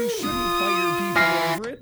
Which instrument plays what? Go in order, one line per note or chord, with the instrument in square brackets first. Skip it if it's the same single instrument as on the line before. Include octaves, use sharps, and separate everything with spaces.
[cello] F4 [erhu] D#6
[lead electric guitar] E4 G#5 [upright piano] F6 A#6 C7